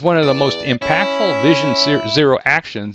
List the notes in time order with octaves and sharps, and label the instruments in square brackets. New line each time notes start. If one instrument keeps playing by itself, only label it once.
[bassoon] E2 [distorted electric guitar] D5
[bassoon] C#4 [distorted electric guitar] E4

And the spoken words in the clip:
one of the most impactful Vision Zero actions